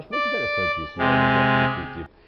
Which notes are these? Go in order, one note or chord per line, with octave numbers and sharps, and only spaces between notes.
D5
C3 G#3